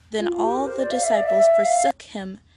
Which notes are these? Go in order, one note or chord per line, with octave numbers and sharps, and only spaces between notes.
F4
F4
G4
A#4
C5
D5
F5
E5
D5
E5
F5